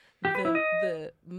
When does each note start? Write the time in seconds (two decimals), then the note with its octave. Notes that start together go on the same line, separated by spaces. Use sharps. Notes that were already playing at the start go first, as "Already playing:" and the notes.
0.25 G4
0.35 B4
0.45 E4
0.55 D#5